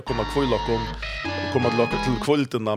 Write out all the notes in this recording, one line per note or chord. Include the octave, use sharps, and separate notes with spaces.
G#1 D#2 G#2 B2 D3 A#5
D#5 E5
F#2 D4 E4 D5 G#5
D#3 A#3 G#4
E1 E3 G3 G#3 B4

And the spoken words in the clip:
kunna kvilla kon och komma till till kvällarna